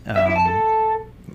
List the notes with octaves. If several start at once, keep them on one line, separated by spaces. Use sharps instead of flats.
E5
E4
A5
A4